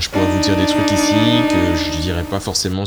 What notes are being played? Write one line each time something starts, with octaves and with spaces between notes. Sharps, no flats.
D4 D#4